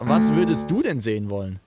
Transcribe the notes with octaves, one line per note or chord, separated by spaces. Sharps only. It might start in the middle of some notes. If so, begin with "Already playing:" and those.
D2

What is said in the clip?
Was würdest du denn sehen wollen?